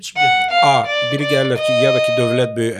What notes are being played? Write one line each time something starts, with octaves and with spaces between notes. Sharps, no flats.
F#5
F5
D5
D5
D#5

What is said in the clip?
çıxıb gedirlər. A, biri gəlirlər ki, ya da ki dövlət böyük